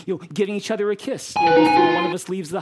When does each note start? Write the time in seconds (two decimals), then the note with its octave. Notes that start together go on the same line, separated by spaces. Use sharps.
1.36 G#5
1.47 B4
1.57 D#4
1.67 G#5
1.77 F4